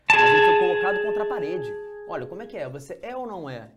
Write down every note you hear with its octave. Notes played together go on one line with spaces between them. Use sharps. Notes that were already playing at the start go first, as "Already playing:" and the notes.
G#4 A5